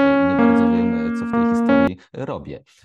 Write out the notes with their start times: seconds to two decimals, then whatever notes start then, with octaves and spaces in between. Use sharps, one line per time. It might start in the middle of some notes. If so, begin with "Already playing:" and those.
Already playing: C#4
0.39 A#3
1.33 A#3
1.69 C#4